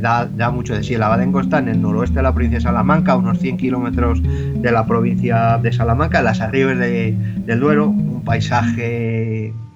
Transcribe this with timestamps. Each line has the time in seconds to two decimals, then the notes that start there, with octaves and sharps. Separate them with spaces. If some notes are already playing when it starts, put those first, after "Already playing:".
Already playing: G3
0.18 D3
0.49 D2
0.81 G2
1.11 F#3
1.43 C4
1.74 F3
2.05 D#2
2.37 A#3
2.68 F#3
2.99 F#3
3.30 F3
3.62 C4
3.93 D#2
4.24 C#3
4.55 A3
4.87 F#3
5.18 B2
5.49 B2
5.81 E2
6.11 F#3
6.42 F#3
6.74 F#3
7.04 A2
7.36 G3
7.68 G#3
7.99 D#3
8.29 G#2
8.61 A#3